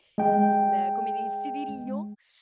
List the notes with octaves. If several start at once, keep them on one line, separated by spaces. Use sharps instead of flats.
G#3 G5